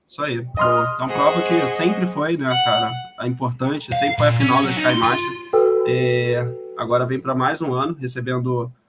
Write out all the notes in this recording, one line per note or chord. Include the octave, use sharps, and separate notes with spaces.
D#5 C6 D#6 F6
G#4 C5 D#5 F#5 C#6
F#5
F5
A#2
C#4
F#3
D#4
C6
F4
F#4 A4 B4 G5 E6